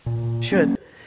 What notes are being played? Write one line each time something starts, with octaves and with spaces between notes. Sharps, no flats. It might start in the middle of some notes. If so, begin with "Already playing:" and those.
A#2
F#3 A#3 C#4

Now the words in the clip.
Should.